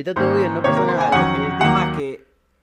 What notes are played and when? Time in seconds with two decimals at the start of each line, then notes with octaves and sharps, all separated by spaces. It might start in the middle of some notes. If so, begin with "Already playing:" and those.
0.16 G#2 D#3 A#3 C#4 C5
0.64 C3 D#3 A#3 C#5
0.77 A#4
0.88 C5
1.01 G#5
1.12 F2 D#3 F#3 C#4 F#5
1.60 D#2 D#3 F#3 A#3 F#5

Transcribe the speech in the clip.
Está todo bien, no pasa nada. Claro, el tema es que.